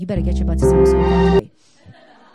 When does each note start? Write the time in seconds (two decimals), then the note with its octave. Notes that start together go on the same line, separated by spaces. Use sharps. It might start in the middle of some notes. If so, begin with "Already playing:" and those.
0.16 C2
0.62 C3 F3
0.97 G4 A#5